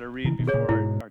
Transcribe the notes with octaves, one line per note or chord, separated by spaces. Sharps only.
C#3 E3 E4
B2 D#3
G#4 C#5
A#2 C#3
G#2 B2 E4